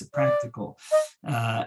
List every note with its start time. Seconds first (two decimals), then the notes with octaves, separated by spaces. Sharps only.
0.15 D5
0.92 D#5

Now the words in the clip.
it practical. Uh,